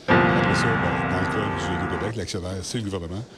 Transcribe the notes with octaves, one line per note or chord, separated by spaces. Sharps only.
G1 C2 F2 A#2 F3